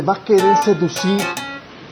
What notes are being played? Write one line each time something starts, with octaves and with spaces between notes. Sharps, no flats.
A#3 D4 A4
F4
B4 C#5 G#5
F3 G3 C#4 F#4
C#4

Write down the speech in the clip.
va a querer seducir.